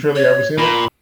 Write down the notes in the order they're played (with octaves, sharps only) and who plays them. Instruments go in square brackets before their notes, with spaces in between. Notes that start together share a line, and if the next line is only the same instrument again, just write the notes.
[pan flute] C#5
[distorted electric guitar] A#2 [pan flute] B5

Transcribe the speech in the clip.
trailer. You ever seen it?